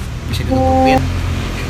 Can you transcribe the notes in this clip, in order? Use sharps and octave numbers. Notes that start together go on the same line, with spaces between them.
C4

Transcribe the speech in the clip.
Bisa ditutupin.